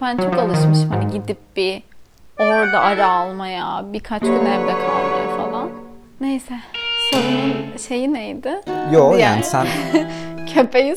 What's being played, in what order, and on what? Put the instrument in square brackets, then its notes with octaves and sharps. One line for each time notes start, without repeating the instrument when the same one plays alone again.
[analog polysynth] F#3
F3
D#3
G#2
[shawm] D5
G5
F#5
E4
A4
[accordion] D3 F#3 [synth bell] A#3 G4 [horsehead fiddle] B4 C#5
[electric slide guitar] A#4
[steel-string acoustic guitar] C#3 A3 [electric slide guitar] C4 B4
[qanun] D#4 F#4 A5
E4 F4 D#5
E3 F3 G3 E4
E5
E4 G#5
G#5